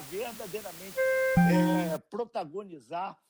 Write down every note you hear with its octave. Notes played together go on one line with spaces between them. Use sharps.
C5
F3 G5
D#4